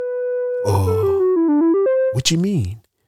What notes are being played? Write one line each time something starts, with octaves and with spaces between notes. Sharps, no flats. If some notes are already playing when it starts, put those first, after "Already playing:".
Already playing: B4
A4
G4
F#4
E4
D4
E4
G4
C5